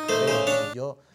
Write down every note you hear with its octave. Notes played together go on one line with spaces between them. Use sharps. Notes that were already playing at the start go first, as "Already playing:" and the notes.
Already playing: D#4
A3 C5
C#3 C5
D4 C#5